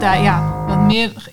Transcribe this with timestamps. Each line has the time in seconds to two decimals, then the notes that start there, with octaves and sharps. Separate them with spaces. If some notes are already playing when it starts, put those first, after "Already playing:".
Already playing: G#2
0.11 G#1
0.30 G#1
0.49 G#1
0.67 G#1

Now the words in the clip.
daar ja, wat meer